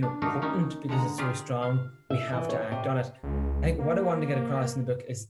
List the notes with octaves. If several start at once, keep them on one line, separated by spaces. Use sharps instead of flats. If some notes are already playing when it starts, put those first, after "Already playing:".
D4
A3 D4 D#4 F#4 A#4
A#3 C#4 D#4
D3 G#3 F#5 A#5
F4 G4 G#4 D5
F5
E5
E3
C#5
C3
C#2
A#3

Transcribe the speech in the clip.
know, potent, because it's so strong, we have to act on it. I think what I wanted to get across in the book is